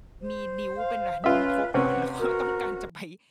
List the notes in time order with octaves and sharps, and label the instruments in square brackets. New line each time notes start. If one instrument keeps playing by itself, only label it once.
[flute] C5
[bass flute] F5
[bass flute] C#4 [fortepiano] F4 E5 [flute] B4
[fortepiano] C3 C4 C#4 [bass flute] B4 [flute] F#5
[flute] F#4 [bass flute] A#4